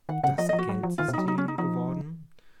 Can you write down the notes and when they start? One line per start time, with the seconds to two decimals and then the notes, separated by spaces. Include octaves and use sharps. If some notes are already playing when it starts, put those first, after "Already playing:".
0.09 D#3 F#5
0.23 C#3 F#5
0.38 F3 D#5
0.49 D#5
0.53 F3
0.58 F#4
0.69 F#3
0.83 F3
0.98 D#3 F4
1.08 B2
1.13 F#3 D#4
1.28 D#4
1.38 C#4
1.48 D#4
1.58 F3 D#4